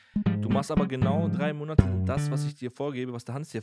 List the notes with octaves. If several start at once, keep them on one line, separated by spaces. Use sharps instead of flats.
G#3
G#2 F3 G3
G3 A3
F#3 G#3
G#2 F3 G3
F#2
D3